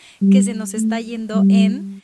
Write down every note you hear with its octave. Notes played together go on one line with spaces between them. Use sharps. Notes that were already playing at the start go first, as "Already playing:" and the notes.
G3
A3
G3